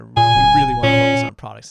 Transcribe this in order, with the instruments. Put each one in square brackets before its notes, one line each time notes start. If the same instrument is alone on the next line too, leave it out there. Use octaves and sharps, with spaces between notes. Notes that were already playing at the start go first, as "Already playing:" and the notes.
[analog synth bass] A#2 [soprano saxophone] G#5
[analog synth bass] D1
[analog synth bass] A#2 [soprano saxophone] C#4